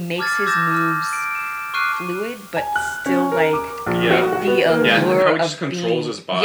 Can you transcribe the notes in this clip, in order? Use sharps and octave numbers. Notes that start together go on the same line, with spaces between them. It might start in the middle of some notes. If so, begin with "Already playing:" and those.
A5 D6 F6 G#6 A6
D6 E6 G6 A6 A#6 E7
A5 F6
D7
E7
C#6 D6 F6 F#6 C7 D#7
G#5
F#6
C#4
A#4
D6
A#1
F#4
F#4
B3
A#3
G#3
D#3